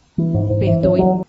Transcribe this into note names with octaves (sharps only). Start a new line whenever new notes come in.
E3
G#2
G#2
E3
C#4
F#3